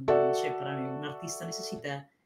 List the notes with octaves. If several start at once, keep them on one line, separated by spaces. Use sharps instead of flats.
F#4 A4 D5 E5